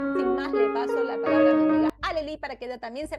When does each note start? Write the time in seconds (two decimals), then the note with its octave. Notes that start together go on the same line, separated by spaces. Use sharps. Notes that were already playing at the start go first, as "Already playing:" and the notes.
Already playing: C#4
0.15 F#4
0.53 G#4
0.89 A#4
1.26 D#4 C#5
1.52 D#4
1.69 D#4